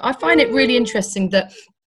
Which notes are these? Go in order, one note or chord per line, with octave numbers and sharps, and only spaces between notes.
A#4
A4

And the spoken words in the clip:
I find it really interesting that